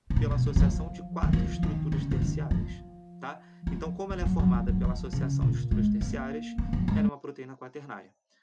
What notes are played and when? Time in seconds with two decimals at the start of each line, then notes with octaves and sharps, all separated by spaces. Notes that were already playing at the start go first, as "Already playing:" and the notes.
0.10 G#2
0.16 A#2
0.31 B2
0.46 C#3
0.56 F#3
0.60 F3
1.23 D#3
1.33 F3
1.63 D#3
1.92 C#3
2.11 F3
2.22 D#3
2.51 F3
3.67 F3
4.10 F#3
4.22 F3
4.25 F#3
4.39 F#3
4.54 F3
4.69 F#3
4.84 F3
5.13 C#3
5.42 A#2
5.71 G#3
6.01 A#3
6.58 A#3
6.73 F#3
6.88 G#3